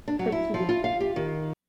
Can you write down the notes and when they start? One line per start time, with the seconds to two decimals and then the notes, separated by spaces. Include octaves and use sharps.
0.08 D4
0.19 F#3
0.32 E4
0.54 F3
0.69 F4
0.84 F5
1.00 G4
1.16 D#3